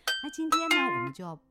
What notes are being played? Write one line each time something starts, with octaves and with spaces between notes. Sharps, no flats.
G6
E6
F4